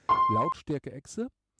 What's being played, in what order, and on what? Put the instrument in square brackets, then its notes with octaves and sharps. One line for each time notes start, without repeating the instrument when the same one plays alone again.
[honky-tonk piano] C6